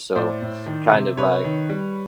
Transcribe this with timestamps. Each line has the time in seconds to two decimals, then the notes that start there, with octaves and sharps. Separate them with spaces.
0.16 A2 C5 D5
0.42 A2
0.66 D#3
0.92 C3
1.17 C3 B4 C#5
1.44 D#3
1.69 G3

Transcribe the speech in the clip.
So kind of like,